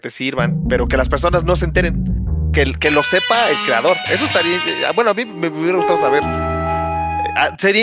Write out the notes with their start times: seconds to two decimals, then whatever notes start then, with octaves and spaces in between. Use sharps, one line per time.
0.39 D#3 F#3
0.63 E1 C2 A#3 C4
1.30 C2 D3
1.75 G#1 C3 F#3 C4
2.07 B1 G#2 F3
2.27 D#2
2.86 B4
3.35 G#3
3.89 F#5
4.06 G2
4.31 D#4
4.69 A#5
5.26 D#4 G4
5.78 G#4 G#5
6.22 E2 E5
6.65 G#5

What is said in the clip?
te sirvan, pero que las personas no se enteren. Que, que lo sepa el creador. Eso estaría, eh, ah, bueno, a mí me hubiera gustado saber. Eh, ah, sería